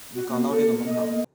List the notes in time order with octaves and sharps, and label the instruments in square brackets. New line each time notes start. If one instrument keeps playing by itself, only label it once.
[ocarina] F#4
A#3
A4
A#3
D#5
A#3